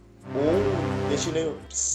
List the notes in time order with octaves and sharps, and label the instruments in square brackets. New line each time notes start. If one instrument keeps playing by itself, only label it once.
[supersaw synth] G2 C3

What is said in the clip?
um destino